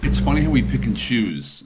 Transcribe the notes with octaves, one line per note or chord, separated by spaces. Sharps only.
A#1 G3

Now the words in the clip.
it's funny how we pick and choose.